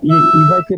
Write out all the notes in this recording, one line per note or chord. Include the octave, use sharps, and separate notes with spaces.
E5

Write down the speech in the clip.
e, e vai ter